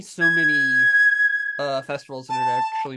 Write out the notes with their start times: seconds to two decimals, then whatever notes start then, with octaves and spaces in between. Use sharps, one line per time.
0.21 G#6
2.29 A5